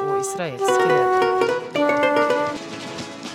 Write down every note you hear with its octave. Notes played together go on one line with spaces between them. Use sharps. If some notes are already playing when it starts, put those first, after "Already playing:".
Already playing: G4
G4
F#4 B4
A#4
B4
A#4
A#4
B4
D4 D5
C#5
C5
A#4
B4